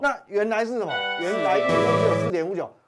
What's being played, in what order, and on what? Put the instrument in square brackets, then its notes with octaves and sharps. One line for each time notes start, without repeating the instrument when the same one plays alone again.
[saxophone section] G3 B4 F#5
[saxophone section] D5 [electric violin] E5 D6
[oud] A2 G#3 [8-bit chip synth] E3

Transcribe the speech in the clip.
那原来是什么？原来预估只有四点五九，